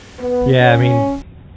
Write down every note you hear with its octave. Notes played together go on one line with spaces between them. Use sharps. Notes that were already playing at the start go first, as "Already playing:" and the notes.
B3
C#4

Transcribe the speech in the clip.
Yeah, I mean,